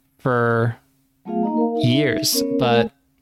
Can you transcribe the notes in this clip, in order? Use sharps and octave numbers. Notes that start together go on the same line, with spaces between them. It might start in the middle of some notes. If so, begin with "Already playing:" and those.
F#3 A3 B3 F4 G#4 F5
A#3 D#4 D#5 A#5
A#4 F5
D#4 E5
B3 C#4 A#4 C#5
A3 A#4 G#5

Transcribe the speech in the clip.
for years, but